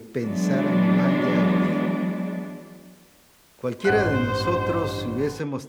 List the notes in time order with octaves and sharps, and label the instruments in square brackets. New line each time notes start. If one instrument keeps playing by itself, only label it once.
[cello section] E3 F#3 G#3 B3 D4
[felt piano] A1 F#5 F#6 [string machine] G2 [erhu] C5